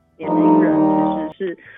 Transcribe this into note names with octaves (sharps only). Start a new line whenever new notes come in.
G2 F3 A3 D#4
D#2 D#3 G3 D#4